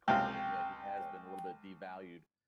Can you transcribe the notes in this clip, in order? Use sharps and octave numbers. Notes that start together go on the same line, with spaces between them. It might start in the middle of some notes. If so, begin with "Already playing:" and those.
C#2 C3 F5 G5